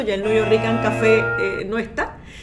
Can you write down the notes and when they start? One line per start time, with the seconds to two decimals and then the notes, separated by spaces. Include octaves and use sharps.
0.24 A#2 A#3 E5
0.64 C4
0.99 A#4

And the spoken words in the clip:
Ya el New York Café eh, no está.